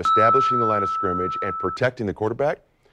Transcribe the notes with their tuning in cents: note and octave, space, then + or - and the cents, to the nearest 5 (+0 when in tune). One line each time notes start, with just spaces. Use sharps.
E6 -5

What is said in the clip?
establishing the line of scrimmage, and protecting the quarterback,